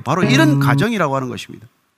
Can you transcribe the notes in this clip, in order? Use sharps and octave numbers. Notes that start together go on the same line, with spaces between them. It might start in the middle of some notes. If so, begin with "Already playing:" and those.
C#3 G#3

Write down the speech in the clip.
바로 이런 가정이라고 하는 것입니다.